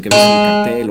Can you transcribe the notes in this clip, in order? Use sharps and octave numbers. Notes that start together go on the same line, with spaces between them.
G#3